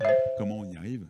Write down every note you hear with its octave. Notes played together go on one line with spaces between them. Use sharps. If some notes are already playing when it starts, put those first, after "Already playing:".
C5 C#5 E5